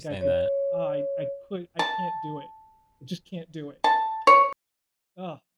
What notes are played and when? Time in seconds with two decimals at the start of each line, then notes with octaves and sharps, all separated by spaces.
0.21 C#5
1.79 A5
3.84 A5
4.27 C#5